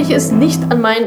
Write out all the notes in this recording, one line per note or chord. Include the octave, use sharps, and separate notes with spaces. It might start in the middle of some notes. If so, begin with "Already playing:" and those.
Already playing: G2 E3 C4 E4
G2 E3 C4 E4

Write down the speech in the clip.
ich es, nicht an mein